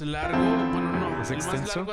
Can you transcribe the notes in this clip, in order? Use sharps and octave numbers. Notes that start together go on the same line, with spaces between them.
F4
E2 D3 F3 C4 E4
E2 C3 E3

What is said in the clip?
largo. Bueno, no, ¿Más el más largo